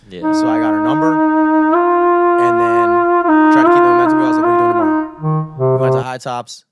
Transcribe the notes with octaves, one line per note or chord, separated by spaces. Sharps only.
D#4
F4
F4
D#4
F4
D#4
F4
F4
D#4
D#3
C3
C3